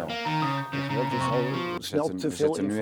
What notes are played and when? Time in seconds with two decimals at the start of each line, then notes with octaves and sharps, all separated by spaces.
0.10 A#3 F5
0.25 D#3 A#5
0.42 C#3 D#6
0.58 G6
0.73 C#3 G6
0.89 C#3 A#5
1.06 A#5
1.11 C3
1.21 C#6
1.32 C#3
1.38 C#6
1.54 F3 C#6